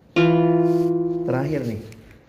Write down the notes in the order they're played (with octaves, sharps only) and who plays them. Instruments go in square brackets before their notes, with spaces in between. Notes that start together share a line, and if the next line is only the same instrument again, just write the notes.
[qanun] E3 F4